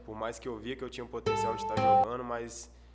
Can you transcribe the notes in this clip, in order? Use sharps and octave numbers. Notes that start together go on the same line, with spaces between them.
A4
C4